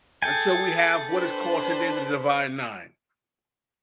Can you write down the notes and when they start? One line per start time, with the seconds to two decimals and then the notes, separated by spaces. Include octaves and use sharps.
0.22 G#4 A4 G5 G#5 A6
1.10 D4 B4 C5